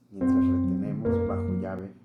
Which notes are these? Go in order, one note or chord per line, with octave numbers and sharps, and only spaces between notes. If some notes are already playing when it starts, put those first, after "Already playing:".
F#2 C4
F#2
F#3
D3
F#2 A#3
F#2
F#3